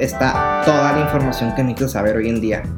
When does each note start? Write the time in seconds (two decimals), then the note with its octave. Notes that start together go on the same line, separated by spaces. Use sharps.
0.12 A3 C4 E5
0.34 D4 G4 A4 D5 F#5 D6
1.21 A3 G5 A5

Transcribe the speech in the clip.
está toda la información que necesitas saber hoy en día.